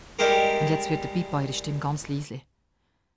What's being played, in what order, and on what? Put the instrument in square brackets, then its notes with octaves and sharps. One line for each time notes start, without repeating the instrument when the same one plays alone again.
[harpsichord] G3 G#3 E4 G4 A#4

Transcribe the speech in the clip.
und jetzt wird der Pippa ihre Stimme ganz leise.